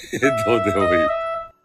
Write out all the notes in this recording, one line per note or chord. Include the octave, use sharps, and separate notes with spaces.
E5
D#5
E5